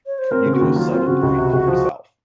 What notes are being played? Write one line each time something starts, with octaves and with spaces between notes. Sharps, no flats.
C#5
C5
C4 A#4
C#3
F#4
D#2
F#3 F4
C4 F4
C#3 F#4
C#2
C3
C#2
F3